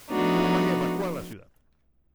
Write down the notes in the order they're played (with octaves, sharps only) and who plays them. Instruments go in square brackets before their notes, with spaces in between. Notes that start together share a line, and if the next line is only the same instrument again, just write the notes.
[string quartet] F3 A3 B3 D4 D#4 F#4